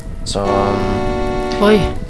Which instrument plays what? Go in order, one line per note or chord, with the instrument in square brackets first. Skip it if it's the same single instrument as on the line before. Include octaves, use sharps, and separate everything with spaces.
[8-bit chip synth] A#3 D4 F#4